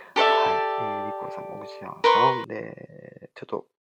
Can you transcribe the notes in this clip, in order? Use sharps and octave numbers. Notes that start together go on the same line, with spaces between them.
G4 A4 D5 E5
A#4 B4 C6 C#6